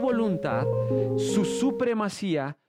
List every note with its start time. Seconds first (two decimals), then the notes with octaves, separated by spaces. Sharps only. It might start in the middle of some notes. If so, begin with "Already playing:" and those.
Already playing: C#5
0.13 G#3
0.52 A#2 C5
0.62 A#4
0.73 C5
0.90 C4 G#4
1.00 G4
1.10 G#4
1.29 G3 A#4